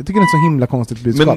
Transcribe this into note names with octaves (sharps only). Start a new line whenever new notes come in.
B5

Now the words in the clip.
Jag tycker det är ett så himla konstigt budskap.